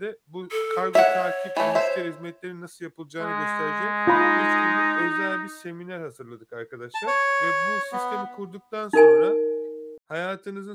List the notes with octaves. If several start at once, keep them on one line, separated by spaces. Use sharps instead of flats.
A4
C#5 E5 F#5
E3 A3 C#5
C5 E5
G#3
D#4 F4 B5
A5
C#5
B3
D#4 A#4 G#5